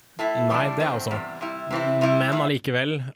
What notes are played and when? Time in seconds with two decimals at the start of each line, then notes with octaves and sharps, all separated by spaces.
0.19 A2 A3 E4
0.50 C3 E3 G3 D4
0.80 E2 D3 C4
1.11 E2 C3 G3
1.41 C3 G3 E4
1.71 C3 E3 C4 E4
2.01 C3 G3 E4
2.32 A2 A3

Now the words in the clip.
Nei, det er jo så. Men allikevel,